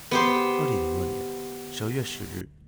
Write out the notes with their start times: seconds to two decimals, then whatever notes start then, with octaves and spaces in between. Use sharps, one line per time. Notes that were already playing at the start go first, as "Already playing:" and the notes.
0.11 B3 G4 C5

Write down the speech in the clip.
二零零二年十二月十日